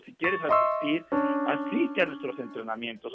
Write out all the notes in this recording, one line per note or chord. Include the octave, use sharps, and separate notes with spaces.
C#6 A6
D#5 E5 C6 C#6 E6
C#4 D4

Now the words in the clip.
si quieres asistir, asiste a nuestros entrenamientos.